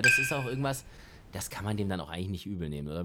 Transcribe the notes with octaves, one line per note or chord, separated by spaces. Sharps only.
G6 D7 D#7